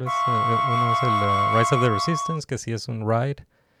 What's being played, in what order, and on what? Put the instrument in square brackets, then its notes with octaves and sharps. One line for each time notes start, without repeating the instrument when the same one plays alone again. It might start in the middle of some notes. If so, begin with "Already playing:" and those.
[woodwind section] E5 F5 C6 C#6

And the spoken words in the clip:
vez. eh, uno es el eh, Rise of the Resistance, que sí es un ride,